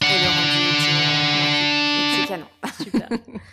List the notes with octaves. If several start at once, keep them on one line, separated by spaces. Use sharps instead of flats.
D4 F#5